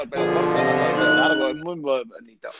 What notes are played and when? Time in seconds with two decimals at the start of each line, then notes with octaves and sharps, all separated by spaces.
0.16 B2 D3 F3 F4 G#4
0.55 C3 D#5
0.97 D#4 F#6